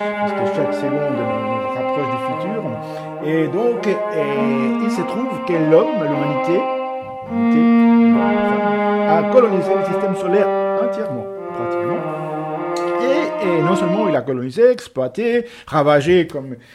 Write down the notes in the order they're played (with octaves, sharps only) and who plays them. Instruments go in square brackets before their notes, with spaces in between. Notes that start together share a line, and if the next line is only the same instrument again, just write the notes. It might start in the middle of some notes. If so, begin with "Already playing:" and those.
Already playing: [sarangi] G#3
G3
D4
C4
C4
D#3
F3
G#3
A#3
C4
D#4
C4
A#3
G#3
G3
G3
G3
F3
D#3
F3
D#4
F4
D#4